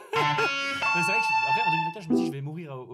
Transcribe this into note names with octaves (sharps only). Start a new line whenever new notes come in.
D3
C#4
A5 C#6 F6
B3 E4 G4